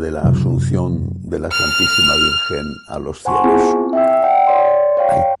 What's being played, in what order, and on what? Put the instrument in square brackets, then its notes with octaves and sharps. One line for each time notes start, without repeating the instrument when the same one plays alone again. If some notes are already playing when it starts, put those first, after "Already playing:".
[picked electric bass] F#2 C3 F#3
[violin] F6
[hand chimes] C5 F#5 G#5 A5 C6 C#6
B3 C4 E4 F4 G#4 C5
E5 G5 E6
D5 F#5 G5
C#5 D5 C6
C#5 F5 G5